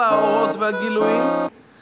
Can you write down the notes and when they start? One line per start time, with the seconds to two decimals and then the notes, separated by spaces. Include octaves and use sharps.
0.11 D#3 C#4 D#4
0.72 B4
1.00 F3 C#4 D#4